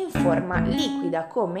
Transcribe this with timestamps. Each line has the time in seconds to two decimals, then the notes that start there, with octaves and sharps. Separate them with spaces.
0.15 D2 C#3 C#4
0.53 D#1 G#1 E3 A3
0.74 C#4